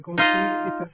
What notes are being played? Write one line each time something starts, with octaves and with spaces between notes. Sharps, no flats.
D#4 F4 D#5